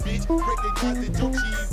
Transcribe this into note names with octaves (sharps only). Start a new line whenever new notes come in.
C2
E4
C6
D#6
B3
A1
C4
F#6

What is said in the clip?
bitch. Recognize that your cheese